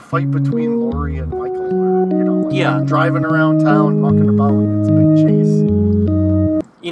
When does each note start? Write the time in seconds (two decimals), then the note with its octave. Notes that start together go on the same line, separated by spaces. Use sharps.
0.13 C#3
0.52 A#3
0.92 D#2
1.32 F#4
1.71 F#3
2.11 D#4
2.51 C#3
2.91 D#4
3.30 D#3
3.70 G#3
4.09 G#2
4.49 D#4
4.89 D#3
5.28 G#3
5.69 F#2
6.08 D#4